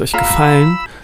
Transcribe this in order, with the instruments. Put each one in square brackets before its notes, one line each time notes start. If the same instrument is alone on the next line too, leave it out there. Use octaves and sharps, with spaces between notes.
[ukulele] F4 A#5 [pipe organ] B5 E6